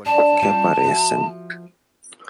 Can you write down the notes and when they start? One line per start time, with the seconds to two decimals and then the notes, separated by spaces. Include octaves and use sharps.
0.06 D4 A5
0.42 G3 C#4 F4
0.84 F3 F#4 E5